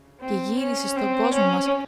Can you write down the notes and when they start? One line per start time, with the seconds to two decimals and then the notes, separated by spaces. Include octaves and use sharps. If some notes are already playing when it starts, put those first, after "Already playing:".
0.20 C4
0.59 C#4
0.96 C4
1.34 C#4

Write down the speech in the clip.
και γύρισε στον κόσμο μας